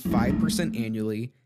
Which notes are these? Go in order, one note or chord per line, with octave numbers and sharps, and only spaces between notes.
E4
G3
C#4
D#4
A3